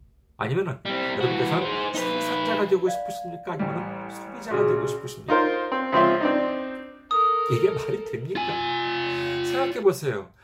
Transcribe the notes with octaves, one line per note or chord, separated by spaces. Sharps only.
G3 C4
E3 F#4
G#4 C5
D#4 B4
D5 F5
A1 G3
A#1 C#3 F#4 G#4
D#4 F4 A#4 C5
C4
C#2 F3 C4 F4 E5 C6
C4 D4 D#4
A4 A#4 D#6
F4 G#5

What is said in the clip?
아니면 여러분께서는 생산자가 되고 싶으십니까? 아니면 소비자가 되고 싶으십니까? 이게 말이 됩니까? 생각해 보세요.